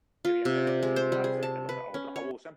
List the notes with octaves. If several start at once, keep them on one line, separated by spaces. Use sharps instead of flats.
F4
C3
D5
G#3
C5
G3
G#4
A5
B4
C#4
C#5